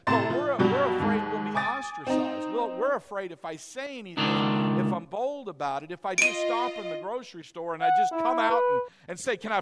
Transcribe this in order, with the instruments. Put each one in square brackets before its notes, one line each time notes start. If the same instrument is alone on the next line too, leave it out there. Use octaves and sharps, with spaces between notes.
[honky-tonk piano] A2 C3 A5 A#5 C6 A6
F3
G2 B2 F#3 G3
D#2 G#2
G#5 D6 D#6 A6
C4 D#4
[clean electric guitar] C#2 D#3 D4
[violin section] F4 D#5 [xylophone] D7 D#7
[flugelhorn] F#5
E4
B4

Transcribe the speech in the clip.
But we're, we're afraid we'll be ostracized. We'll, we're afraid if I say anything, if I'm bold about it, if I just stop in the grocery store and I just come out and, and say, Can I